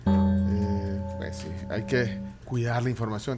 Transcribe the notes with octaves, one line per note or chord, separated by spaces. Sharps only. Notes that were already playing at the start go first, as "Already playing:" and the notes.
F2 G3 C#5 A5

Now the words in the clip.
Eh, pues sí, hay que cuidar la información.